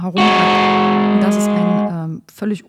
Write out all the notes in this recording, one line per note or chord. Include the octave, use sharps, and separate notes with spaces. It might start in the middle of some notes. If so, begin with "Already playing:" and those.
G#3 F#4